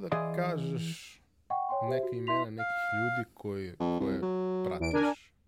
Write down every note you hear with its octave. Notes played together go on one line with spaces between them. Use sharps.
E3 G#4 D5 D#5 F5 C6
D#5 F#5 G5 C#6
C#5 D#5 G5 G#5 C6
G4 C5 E5
F#4
E4 E5 C6 B6 F7
F5
F2
C2
F#3
E2 D7
D4 A#4 G#5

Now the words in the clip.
da kažeš neka imena nekih ljudi koji, koje pratiš,